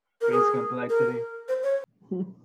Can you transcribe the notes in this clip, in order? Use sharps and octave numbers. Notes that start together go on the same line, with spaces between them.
A#4
G#4
A#4
C5
C#5